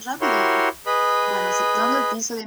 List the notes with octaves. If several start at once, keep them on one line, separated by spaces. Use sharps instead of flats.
E4 F#4 G4 A#4 C#5 C6
G#4 B4 D#5 B5